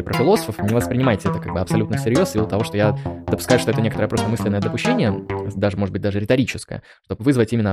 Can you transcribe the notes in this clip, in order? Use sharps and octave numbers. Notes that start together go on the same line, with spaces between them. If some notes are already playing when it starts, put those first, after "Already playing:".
Already playing: F2
E3 F4 F5
E3
F2
F2
E3
E3
F2
E3
C#3
F2 C#4 C#5
F2
E3
C#3
F2
F2
E3 C4 C5
C#3
F2
G2 A#3 A#4
G2
E3
E3 G#3 G#4
G2
G2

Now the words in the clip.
и про философов, не воспринимайте это как бы абсолютно всерьез, в силу того, что я допускаю, что это некоторое просто мысленное допущение, даже, может быть, даже риторическое, чтобы вызвать именно